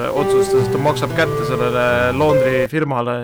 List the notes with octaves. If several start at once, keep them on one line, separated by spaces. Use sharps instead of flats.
G3 G4
B2
E3
D3
F#2
C5